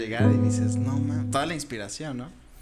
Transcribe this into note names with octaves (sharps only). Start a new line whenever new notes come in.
G#2 B3